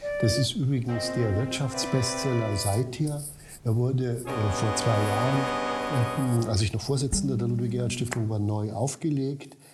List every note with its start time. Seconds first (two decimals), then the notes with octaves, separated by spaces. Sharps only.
0.02 D5
0.88 D3 D#3 G#3 C4 D#5
1.72 F#4 B4 D5 E5
4.27 G2 B3 C#4 G#4 D#5
7.12 G3